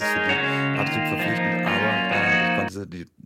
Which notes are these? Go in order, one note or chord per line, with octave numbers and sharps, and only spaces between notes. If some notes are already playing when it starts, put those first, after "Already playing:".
Already playing: G#3 D#4 A#4 C#5
C#3 G#3 C#4 F#4 C#5
D#3 A#3 F4
F3 A#3 D#4
F#3 A#3 C#4 F4
F3 A#3 D#4 F#4 C#5